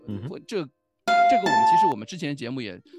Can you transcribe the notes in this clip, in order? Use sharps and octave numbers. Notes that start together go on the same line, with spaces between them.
F5
A5